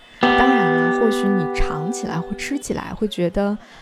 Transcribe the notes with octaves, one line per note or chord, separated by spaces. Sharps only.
B3 G4